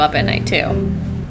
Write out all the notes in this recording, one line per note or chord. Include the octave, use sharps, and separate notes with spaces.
A#2 G3
E2 B2 G3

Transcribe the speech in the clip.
up at night too